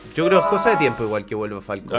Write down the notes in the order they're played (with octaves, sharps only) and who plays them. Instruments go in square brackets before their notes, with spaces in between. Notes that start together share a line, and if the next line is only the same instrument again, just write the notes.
[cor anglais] D5
E4
G#3
E4
C#4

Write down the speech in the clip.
Yo creo que es cosa de tiempo igual que vuelva Falcón.